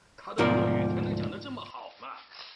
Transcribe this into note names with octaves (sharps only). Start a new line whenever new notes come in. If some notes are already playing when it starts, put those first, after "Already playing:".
D2 G#2 B2 F3 A#4 D5